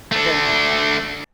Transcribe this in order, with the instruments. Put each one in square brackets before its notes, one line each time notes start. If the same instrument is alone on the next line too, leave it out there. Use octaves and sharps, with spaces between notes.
[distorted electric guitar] A3 D4